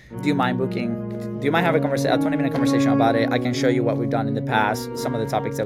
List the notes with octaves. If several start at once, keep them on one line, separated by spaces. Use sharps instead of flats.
A#2 F#3
G#3
G#3
C#3 A#3
D#3 C#4
C#3 C#4
B2
C#3 C#4
B3
B2 A#3
C#3 A#3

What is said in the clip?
do you mind booking? Do you mind having a conversation, a 20 minute conversation about it? I can show you what we've done in the past, some of the topics that